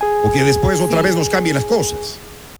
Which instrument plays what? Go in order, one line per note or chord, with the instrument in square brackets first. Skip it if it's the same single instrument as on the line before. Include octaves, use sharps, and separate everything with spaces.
[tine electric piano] G#4 G#5